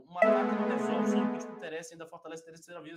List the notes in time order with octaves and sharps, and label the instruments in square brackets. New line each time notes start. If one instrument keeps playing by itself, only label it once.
[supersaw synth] G#3 A3 B3 [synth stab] E5